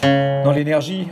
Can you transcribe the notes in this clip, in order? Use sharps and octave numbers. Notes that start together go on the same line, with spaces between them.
C#3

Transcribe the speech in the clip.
dans l'énergie.